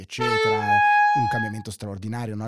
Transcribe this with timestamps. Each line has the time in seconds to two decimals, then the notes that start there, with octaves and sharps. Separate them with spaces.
0.19 A4
0.60 G#5